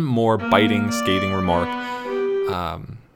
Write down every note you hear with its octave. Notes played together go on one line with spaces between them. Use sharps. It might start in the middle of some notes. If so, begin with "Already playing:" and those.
A#3
D5
B3
G4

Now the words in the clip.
more biting scathing remark um,